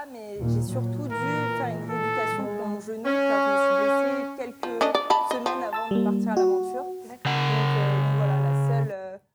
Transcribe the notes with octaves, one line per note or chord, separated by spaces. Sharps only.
D#2 A#2
A#2 F#3
A#2 E3 A#4
A4
G#3
C#4
F3
C#4 D4 D#5
D5
D#5 A5 B5
D#5
F3
A5 E6 A6
G3 A#3
F#4
C#3 F#5